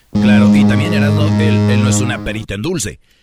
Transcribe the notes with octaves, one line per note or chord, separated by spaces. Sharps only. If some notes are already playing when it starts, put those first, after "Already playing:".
G#2 G#3
G#2
G#2
G#2